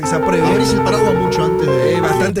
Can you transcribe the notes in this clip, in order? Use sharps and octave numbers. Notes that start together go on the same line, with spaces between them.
C4 A4
A#4
A4
A#4
C3 A4
A#4
A4
A#4
A4
D2 A#4
A4
A#4
A4
F#3 A#4
A4
A#4
F#3 C5
A4
G4
F#3 A4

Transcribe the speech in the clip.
que se apruebe, Abrís el paraguas mucho antes de. es bastante